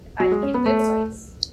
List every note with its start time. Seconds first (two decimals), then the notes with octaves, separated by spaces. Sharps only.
0.20 F#3
0.31 G#3
0.43 C#4
0.54 B3
0.66 A3